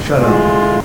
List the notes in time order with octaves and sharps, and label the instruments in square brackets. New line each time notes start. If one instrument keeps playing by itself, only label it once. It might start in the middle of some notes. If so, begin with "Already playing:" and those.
[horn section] G#3 A3 E4 F4